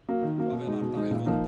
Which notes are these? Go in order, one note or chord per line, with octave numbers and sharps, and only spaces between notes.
F#3 A#3
D#3
F#3 A#3
B2
G#3 D#4
B2
G#3 D#4
A#2
F3 A#3 D#4